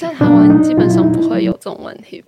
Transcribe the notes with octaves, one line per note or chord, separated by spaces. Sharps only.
B2 F#3 D4
D#4
B2 F#3 F4
E4
D#4
E4
F#3